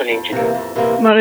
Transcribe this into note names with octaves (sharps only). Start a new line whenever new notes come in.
F2
C3 E3 A#3
F2
C3 E3 A#3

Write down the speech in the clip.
een eentje doen. Maar